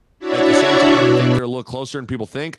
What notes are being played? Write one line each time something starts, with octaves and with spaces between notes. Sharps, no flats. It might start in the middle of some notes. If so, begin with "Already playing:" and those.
D4 E4 F#4 C#5 D5 E5
B2